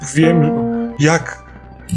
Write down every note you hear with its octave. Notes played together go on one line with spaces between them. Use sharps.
A#3